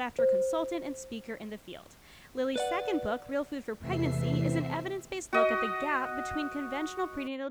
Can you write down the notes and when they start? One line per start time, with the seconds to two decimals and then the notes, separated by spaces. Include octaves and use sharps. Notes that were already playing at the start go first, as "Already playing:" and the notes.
0.19 C5
2.56 B4 D5 F#5
3.80 E2 C3 E3 A3 E5 C7
4.42 C4 E5
5.33 F#4 D#5